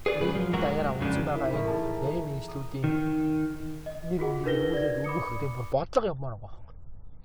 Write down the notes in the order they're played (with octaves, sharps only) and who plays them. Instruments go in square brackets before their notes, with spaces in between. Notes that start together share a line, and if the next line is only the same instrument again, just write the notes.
[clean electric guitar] G#4 B4 C#5 D5
G#2 C#3 G#4 B4
F3
D#2 G#2 F#3 G#3 F#4 A#4
F2 C#3 G#3 D4
[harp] E4 A#4 E5
A1 B5
G#4 A5 A#5
D#6
[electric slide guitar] D#3
[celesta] D#5
F4 F#4 G#4 F#5
D4 D#4 A#4 B4 A#6 G7
D5 G#6
B5 D6 D#6 C#7